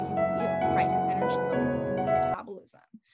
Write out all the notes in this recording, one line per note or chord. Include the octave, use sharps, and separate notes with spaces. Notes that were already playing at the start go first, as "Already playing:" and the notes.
Already playing: F#1 F#2 E3 G#3 F#5
E5
G#5
F#1 F#2 E3 G#3 F#5
F#5
B4
F#1 E2 B2 G#3 C#5
F#5
E5
F#5